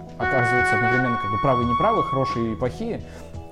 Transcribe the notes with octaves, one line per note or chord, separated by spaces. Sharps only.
F#4
C#6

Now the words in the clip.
оказываются одновременно как бы правые и неправые, хорошие и плохие.